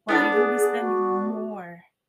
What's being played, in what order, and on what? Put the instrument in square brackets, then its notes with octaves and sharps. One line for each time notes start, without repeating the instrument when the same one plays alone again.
[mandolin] B3 D4 A4 D5 [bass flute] E4
[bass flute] G#4
G#4
F#4